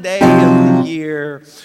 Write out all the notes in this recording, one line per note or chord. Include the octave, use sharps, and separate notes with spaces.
C3 F3 F#3 C4 D#4 G4